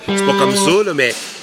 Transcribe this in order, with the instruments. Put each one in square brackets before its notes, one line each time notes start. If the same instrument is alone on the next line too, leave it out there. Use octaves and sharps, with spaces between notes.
[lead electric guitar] G3